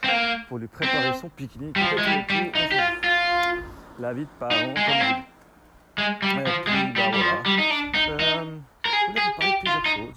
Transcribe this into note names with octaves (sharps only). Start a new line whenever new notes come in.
C4
A#3
C4
G3
F3
G#3
G3
G3
D#4
G4
F4
F4
D#4
G#3
A#3
C4
G#3
G3
F3
G#3
G3
G3
G3
F3
G3
D#4
D4
D#4
D#4
A#4
G#4
G#4
G4
F4
D#4